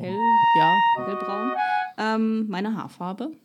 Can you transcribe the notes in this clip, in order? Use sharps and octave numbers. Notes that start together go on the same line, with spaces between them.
A#5
F#4 D#5
F#5 G#5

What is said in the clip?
Hell, ja, hellbraun. Ähm, meine Haarfarbe.